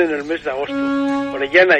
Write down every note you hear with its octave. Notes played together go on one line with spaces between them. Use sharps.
C#4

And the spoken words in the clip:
en el mes de agosto. Orellana